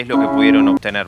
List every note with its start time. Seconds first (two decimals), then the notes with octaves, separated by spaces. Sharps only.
0.13 C#3 C#4 E4
0.59 G3